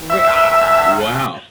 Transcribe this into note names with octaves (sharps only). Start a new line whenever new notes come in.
E5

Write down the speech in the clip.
Wow.